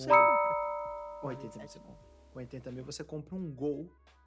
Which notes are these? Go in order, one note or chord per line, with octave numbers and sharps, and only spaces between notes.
D5 A#5 B5 D#6 E6 C#7